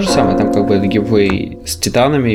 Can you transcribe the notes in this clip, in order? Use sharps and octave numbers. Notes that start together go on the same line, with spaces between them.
A#3 C#4 F4 B4 C5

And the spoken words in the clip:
же самое, там как бы это геймплей с титанами